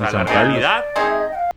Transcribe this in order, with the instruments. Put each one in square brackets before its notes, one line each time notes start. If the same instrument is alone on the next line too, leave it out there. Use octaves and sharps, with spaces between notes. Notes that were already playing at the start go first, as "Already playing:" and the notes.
Already playing: [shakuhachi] C5
[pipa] G#3 C4 D#4 G#4
[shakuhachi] C#5
D5
[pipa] G#3 C4 D#4 G#4 [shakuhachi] D#5
[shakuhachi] E5
D#5
G5
F5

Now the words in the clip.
A la realidad,